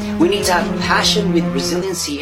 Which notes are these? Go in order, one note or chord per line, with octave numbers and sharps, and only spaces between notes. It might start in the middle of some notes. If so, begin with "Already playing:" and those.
Already playing: G#3
F#3
F3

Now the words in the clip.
We need to have passion with resiliency.